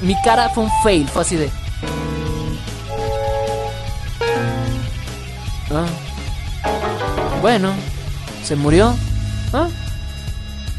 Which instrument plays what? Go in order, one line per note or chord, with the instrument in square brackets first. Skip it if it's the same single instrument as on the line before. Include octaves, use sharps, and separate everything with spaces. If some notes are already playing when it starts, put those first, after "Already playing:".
[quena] G5
A5
[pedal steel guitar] D#3 A3 A#3 C#4 B4
[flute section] A4 C#5 F5 G#5
[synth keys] A#4 G#5
[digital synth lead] A#2 [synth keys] C4
[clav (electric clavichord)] G#3 A3 C#4 D#4 F#5 G#5
G#3 F4 F#4 G#4 A4 D#5
D4 G4 B4
G#3 A3 D4 D#4 F#4
G#1 E3 C#4
[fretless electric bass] G#1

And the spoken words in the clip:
Mi cara fue un fail, fue así de... Ah. Bueno, se murió. Ah.